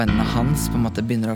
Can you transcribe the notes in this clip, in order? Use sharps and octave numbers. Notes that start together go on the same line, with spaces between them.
A1 F2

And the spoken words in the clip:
vennene hans på en måte begynner